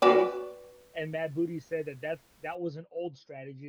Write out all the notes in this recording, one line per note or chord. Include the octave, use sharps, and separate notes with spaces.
F#4 B4 D5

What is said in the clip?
case. And Matt Booty said that that, that was an old strategy.